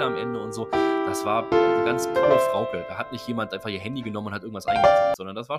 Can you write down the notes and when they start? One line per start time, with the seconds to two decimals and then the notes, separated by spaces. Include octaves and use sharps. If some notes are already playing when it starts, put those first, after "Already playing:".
Already playing: G4 A#4
0.73 E4 G4
1.52 F4 A4
2.16 C5
2.23 D5
2.31 C5 E5
4.68 F5
4.76 G5
4.84 D5 F5